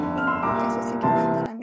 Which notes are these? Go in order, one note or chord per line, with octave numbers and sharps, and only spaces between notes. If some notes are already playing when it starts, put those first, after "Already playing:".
Already playing: G1 F2 D3
F6
C6 E6
C2 A#2 A#5 D6
C2 C3 E3 A5 C6